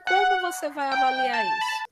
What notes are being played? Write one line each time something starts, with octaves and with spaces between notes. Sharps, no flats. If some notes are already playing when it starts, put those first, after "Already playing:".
F#5
G5
A5
B5
A5